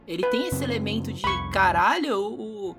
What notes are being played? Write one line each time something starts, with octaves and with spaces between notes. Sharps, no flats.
B4
F#2 C#3 C4
C2 F2 B5 C#6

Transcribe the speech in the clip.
Ele tem esse elemento de caralho, o.